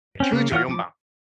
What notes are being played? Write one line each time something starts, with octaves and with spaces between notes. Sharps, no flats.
C4 C#4
C#3 A#3
E3 F4 C#5 F#5 F6
F3 D6